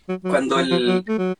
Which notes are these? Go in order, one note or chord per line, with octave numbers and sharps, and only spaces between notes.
F#3
F#3
F3
F3
F#3
A3
F#3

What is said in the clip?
cuando el,